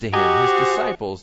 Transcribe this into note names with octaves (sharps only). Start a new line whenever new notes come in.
F#4 G4 D#5 G#5 A#5 C#6
G#4 C5